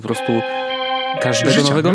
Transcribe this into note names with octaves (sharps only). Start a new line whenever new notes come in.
C4 G#5
G5 C6
C#5 D#5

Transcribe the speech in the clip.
prostu każdego Życia, nowego nie?